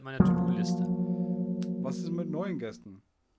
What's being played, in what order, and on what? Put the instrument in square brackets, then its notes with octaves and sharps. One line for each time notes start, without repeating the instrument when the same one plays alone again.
[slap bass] F3 F#3 A#3